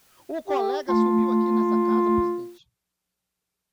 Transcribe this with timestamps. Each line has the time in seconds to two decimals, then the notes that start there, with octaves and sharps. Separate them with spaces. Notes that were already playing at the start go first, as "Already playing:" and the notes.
0.48 G4
0.88 A3 F4